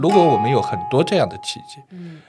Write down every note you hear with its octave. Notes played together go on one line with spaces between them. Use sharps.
F#4 G#4 D6